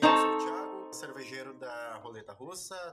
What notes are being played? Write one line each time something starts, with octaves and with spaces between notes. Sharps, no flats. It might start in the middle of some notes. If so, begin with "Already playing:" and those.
C4 D#4 A4 C#5 A5